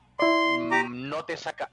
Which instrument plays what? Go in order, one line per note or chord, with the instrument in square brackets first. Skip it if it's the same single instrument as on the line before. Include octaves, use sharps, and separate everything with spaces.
[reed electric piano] E4 D5 [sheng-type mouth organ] C6
[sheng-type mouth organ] G4 A#5 D6